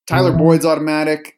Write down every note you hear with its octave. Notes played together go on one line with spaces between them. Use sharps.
C3
E3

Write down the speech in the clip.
Tyler Boyd's automatic.